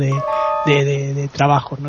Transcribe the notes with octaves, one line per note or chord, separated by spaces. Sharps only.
C#6
D#5
D5
A5
D#6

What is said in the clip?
De, de, de, trabajo, ¿no?